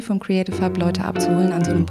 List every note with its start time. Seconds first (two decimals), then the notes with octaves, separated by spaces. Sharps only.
0.52 F#2 F#3
1.15 F3 F#3 D4 F#4 A4 F5
1.61 C#3 F3 D4 F#4 G4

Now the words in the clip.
vom Creative Hub, Leute abzuholen an so einem genau.